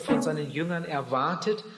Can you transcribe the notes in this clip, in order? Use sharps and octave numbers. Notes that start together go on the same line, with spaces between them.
A3 B3 C#4 D4 C#5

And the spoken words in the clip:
von seinen Jüngern erwartet,